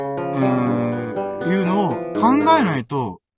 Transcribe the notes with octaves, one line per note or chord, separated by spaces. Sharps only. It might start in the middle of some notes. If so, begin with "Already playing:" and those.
Already playing: C#3
F3
G3
G2
B3
G3
B3
E3
F3
G#2
A#3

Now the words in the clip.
うーん、いうのを考えないと、